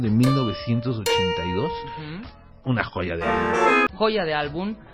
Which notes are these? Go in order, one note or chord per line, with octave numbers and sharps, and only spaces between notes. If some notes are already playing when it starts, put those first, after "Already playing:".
D5
A#4
A#2 F3 G3 A3 A#3
F3 F#3 A#3 A4 A#4
B3 C4 E4 G#4